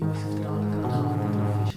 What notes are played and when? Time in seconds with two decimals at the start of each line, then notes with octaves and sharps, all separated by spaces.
0.01 G#2 D#3
0.84 B2
0.94 D3